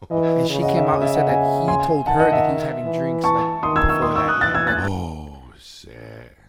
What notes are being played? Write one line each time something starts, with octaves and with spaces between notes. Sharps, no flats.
E3 D#5
C#3
D#5 F#5
E5
D#5
E5
D#5 F#5
E5 G#5
G#5 C6
D#3 F#5 A5
D#5 F#5
E5
E3
A5 C#6
D#3 C6 D#6
E6 G#6
C#6 E6
C6 D#6
C#6 E6
D#6 F#6
E3 F#6 A6
E6 G#6
F#6 A6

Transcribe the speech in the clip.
And she came out and said that he told her that he was having drinks like before that night. Like Oh shit.